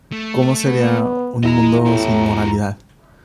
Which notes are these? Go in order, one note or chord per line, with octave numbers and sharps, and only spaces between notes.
A3
B3
E2 E4 G#4 D#5 A#5
A2 F4 G4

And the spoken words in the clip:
cómo sería un mundo sin moralidad,